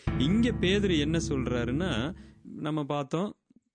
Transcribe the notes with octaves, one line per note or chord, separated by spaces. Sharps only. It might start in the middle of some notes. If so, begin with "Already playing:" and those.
G1 C#2 A2 E3